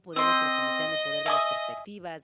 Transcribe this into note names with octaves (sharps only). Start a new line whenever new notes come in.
C4 D#5 C6
E5 G#5 D#6